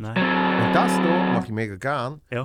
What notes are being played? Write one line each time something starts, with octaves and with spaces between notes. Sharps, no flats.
F#3 C4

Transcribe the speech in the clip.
Nein. Und das hier mache ich mega gern, Ja.